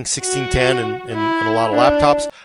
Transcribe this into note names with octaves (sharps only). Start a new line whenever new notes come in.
F#4
E4
D4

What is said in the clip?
1610 and, in, in, a lot of laptops.